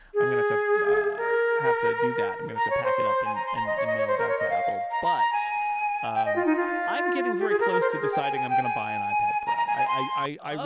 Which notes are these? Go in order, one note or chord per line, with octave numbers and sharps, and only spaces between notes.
G#4
A#4
A#5
C#5
C5
G#5
A#5
C6
A#5
D#5
C#5
D#5
C#5
C5
A#4
C#5
D#5
F5
A#5
A#5
A#5
G#5
G5
D#5
F4
D#4
F4
G4
G#4
A#4
A#4
C5
A#4
G#4
G5
G#5
G#5
G5
G#5
A#5
A#5
G#5
G#5
C6